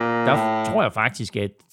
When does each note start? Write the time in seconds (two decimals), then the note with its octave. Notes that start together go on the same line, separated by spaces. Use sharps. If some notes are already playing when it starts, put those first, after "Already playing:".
Already playing: A#2
0.34 A2